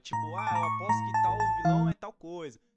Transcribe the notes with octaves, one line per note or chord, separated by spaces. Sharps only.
A2 A#5
D6
A5
A2 A#5
C#6
A2 A#5
A5
A1
A5
E3 F5